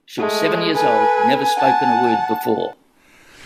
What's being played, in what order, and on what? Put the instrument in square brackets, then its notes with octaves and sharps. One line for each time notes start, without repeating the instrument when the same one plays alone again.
[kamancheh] G#3 A3
[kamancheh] A4 B4 [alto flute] G#5
[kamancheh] F#5 A5